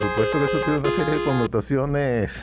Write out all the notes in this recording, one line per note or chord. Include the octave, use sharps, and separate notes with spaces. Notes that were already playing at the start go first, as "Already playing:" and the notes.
Already playing: G#4 C5
F4 G#4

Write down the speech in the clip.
supuesto que eso tiene una serie de connotaciones